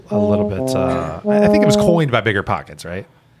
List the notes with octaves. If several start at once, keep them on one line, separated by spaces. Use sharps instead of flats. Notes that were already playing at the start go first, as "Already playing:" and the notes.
G#3
C3
G#3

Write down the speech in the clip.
A little bit. Uh, I I think it was coined by Bigger Pockets, right?